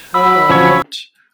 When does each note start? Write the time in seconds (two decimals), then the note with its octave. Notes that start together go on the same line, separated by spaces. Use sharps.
0.14 F#3 B5 E6
0.50 F3 F#3 C#4 C#5